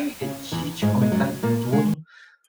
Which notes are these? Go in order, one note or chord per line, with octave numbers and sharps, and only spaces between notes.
C#3
E2 E3
G#2 G#3
G#3
F#2 F#3
A#2 A#3
G#3